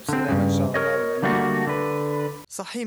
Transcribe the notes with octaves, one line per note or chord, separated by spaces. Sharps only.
D3 C4
G2 C#3
A#4 C#5 D#5
D3 G3 A3 A#3 F#4
D3 B4